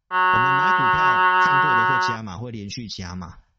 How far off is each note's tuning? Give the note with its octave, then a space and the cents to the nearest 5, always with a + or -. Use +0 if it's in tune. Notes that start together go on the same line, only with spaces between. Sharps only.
F#3 -15